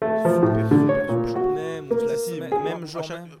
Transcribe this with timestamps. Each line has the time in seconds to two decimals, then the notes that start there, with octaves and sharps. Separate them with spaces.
0.02 A3
0.25 F3
0.42 A2
0.71 D3
0.89 C#5
1.09 A#2
1.36 F#4
1.91 A#3
2.52 G#4